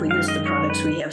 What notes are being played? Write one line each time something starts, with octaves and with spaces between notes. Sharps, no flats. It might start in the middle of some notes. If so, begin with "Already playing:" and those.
Already playing: F#2 D#3 G#3
F5
D#5
C#5
B4